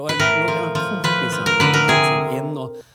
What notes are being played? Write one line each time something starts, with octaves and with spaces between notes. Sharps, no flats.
B4
A2 A#4
F3
F3
F3 B4
F3
A#4
D3 B4
A#4
C3 G#4